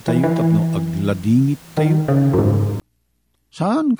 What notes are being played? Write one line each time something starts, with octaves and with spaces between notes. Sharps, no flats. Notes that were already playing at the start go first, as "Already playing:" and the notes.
E3
E3
D#3
C#3
F#2
G#2